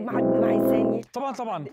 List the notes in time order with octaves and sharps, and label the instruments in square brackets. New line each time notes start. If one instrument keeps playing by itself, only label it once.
[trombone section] B2 G#3 C4 E4